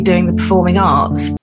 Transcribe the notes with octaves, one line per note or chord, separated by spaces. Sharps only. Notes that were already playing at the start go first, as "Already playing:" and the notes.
Already playing: F2 D3 A3
F2
F2
D3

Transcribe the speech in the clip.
doing the performing arts,